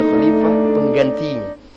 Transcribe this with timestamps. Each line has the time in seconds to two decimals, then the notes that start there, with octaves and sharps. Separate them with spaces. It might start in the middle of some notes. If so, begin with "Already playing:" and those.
Already playing: A3 D#4
0.17 D4
0.41 D4
0.64 D4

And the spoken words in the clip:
khalifah penggantinya.